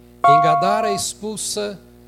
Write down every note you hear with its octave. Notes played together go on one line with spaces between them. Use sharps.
F5 C#6